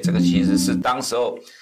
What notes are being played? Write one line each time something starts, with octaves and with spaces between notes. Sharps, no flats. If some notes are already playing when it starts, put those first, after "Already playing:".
F3
C4
F#3
D4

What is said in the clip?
这个其实是当时候